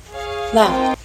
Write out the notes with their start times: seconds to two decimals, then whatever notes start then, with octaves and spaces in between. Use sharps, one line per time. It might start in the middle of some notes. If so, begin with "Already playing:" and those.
0.12 G#4 C#5 F5
0.61 A#3 C4 D#4 F4 C5 G5